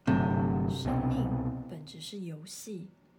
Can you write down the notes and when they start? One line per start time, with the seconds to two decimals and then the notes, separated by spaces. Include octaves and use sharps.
0.07 G1 G2 C3 F#3 A3
0.85 C2 B2 G3 C4